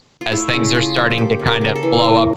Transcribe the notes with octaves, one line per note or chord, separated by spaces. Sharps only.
F4
A3 E4
C#3
C#3 F4
F3
A4
A#3 G4
C#3
A#4
C#3
A4
E3
A#3 A#4